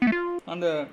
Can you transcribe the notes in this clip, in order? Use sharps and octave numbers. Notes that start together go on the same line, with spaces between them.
B3
A3
F4